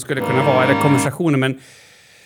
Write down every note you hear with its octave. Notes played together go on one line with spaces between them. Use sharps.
G#2 D#3 G3 A#3 B3
D4
C#4
C#4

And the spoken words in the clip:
skulle kunna vara, eller konversationer, men